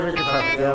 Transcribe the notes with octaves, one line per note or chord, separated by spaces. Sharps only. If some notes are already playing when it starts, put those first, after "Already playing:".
G#4
E4